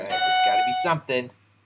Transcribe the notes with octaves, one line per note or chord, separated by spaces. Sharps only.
F#5